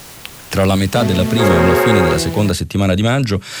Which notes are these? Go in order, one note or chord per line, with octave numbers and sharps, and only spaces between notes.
B2 A3
F#4 G#4 A#4 C5 C#5
E3